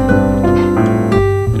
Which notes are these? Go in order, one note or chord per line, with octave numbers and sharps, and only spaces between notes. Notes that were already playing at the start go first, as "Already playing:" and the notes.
Already playing: C4 D4
G2
F4
A2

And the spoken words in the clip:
muy importante. El